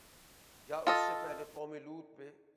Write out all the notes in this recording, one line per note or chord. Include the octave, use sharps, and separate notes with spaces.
F4 A4 D#5